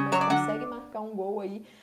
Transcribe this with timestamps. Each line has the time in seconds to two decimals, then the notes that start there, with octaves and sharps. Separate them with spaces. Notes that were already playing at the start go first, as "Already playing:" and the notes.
Already playing: C#3
0.12 F#3 C#5
0.21 D5
0.30 D3 F#5